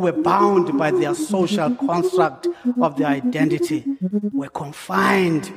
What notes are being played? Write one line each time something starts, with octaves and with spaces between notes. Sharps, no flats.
D#4
F4
F4
F4
C#4
F#4
F4
F4
D#4
G#3
F#3
G#3
B3
C#4
F4
F#4
F#4
F4
B3
B3
C#4
C#4
B3
C#4
F4
F4
D#4
C#4
F#3
G#3
G#3
C#4